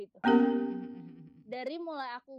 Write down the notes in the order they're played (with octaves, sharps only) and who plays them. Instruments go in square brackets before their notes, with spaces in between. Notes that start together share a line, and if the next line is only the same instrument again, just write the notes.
[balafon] A#3 B3 C#4 G4 A#4